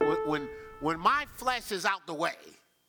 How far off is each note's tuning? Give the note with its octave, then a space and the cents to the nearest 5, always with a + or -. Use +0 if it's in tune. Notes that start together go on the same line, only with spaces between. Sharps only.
A4 -10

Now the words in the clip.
when, when my flesh is out the way,